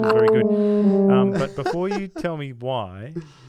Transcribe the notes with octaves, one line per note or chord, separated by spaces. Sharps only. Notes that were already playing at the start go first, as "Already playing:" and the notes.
Already playing: A3
G#3
G3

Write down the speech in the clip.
was very good. Um, but before you tell me why.